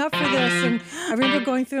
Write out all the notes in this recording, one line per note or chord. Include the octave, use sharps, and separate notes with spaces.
F3
G3
F3
G3